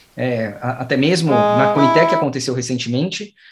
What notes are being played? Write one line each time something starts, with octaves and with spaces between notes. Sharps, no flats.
G#3
E4